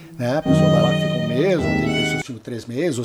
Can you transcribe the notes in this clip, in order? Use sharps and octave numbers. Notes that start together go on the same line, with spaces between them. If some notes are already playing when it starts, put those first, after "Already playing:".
Already playing: E3
F#2 D#3 G#3 C#4 D#5
D#2 D#3 G#3 C4 D#4 E5
F#5